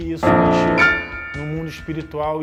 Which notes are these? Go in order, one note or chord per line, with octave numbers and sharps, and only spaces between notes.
A#1 F2
F6 A6 C#7 D7